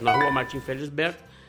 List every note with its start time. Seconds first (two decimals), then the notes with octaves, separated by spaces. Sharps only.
0.07 F#5
0.14 B5
0.21 A6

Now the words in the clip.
na rua Martim Felisberto,